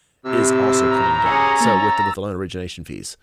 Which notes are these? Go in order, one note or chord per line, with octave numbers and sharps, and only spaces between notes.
A2 C3 E6
A#5
C#4 G4 G#4 F#5
E6 A6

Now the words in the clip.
is also coming down. So mm. with the with the loan origination fees.